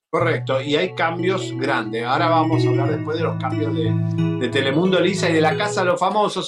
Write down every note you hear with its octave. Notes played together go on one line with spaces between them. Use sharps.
B2
B2 A4 C#5
B2
B2 E4
F#4
E4
B2
B2
B2 D#4
E4
D#4
E4
B2 D#4 F#4
D#4 F#4
E4
A2 E3 D#4
A2 E3
A2 E3 E4
A2 E3
A2 E3 E4 G#4
A2 E3
B4
A2 E3 F#4 A4
A2 E3
B2 G#4 B4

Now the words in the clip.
Correcto, y hay cambios grandes. Ahora vamos a hablar después de los cambios de, de Telemundo Elisa y de la Casa de los Famosos.